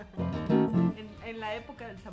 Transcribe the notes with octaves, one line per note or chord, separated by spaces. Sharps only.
F2 C3 B4 F5
D#2
D#3 A3 A#3 C#4 F#4
C3 F3 D4 E4 A4 E5